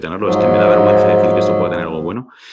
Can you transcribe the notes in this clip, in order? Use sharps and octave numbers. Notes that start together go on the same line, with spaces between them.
G#2 F3 F#3